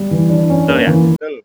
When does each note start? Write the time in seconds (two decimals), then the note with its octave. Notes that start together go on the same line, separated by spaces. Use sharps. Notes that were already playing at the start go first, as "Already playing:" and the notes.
Already playing: G3
0.11 E3
0.29 D4
0.50 C#4
0.68 A#3
0.87 E3